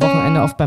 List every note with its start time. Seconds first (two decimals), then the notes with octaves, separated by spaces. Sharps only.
0.01 C#4